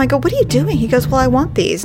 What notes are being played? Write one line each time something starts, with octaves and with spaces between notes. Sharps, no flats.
A#2
C3
D#3
D3
D#3
D3
C3
A#2
D#3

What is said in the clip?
I go, What are you doing? He goes, Well, I want these.